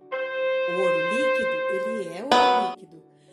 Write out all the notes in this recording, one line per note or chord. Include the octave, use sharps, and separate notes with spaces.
C5
F#3 B3 A#4 B5